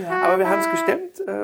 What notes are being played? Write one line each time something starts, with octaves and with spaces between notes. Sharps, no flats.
F#4
E4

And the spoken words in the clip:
ja. Aber wir haben es gestemmt äh,